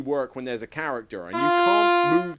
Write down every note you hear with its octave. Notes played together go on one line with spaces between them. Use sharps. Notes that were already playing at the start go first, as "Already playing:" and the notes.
F4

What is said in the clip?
work when there's a character, and you can't move